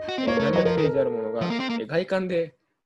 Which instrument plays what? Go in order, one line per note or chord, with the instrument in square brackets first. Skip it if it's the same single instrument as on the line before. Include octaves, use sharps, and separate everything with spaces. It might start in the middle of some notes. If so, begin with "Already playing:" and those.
Already playing: [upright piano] D#5
[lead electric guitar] F#4
C4
[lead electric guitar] A#3 [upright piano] C#5
[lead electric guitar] A3 [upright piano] A#4
[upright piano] C5
[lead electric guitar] F#3 [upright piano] D#5
[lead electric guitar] F3 [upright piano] A#4
[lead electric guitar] D#3 [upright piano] A4
[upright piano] A#4
A4
[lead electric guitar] F3
A#3
C4
A#3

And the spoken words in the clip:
えー何百ページあるものが、えー外観で